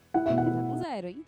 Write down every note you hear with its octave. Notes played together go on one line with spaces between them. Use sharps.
E4 F#5
B2 E5
F#5
E4